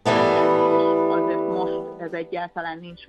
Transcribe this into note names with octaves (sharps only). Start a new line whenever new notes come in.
E3 G3 A3 B3